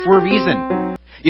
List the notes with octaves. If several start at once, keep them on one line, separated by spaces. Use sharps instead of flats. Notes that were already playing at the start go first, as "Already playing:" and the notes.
Already playing: F#4
G4
C4
C4
F#3 D#4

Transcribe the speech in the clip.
for a reason. You